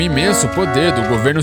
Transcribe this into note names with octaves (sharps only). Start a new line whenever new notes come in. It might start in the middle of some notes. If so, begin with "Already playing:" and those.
Already playing: D4
A#3
C#4 C#5 E5
C#4
F#4
F#4
G4